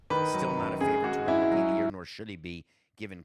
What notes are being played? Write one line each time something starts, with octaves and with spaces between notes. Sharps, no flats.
D#3 B4
F#3
F#2
C#3 G#4
G#3 F#4
C#4 E4
F#3